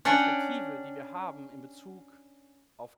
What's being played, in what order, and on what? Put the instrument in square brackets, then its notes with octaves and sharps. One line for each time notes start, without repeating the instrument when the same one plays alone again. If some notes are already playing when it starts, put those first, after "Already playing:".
[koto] C#4 D4 C#5 D5 F#5 G5